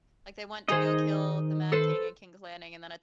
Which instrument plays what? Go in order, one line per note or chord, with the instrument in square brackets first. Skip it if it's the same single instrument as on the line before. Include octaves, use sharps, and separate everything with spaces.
[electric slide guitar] D#3 D#5 [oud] D#4 G#4 C5
[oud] A4 B4 C5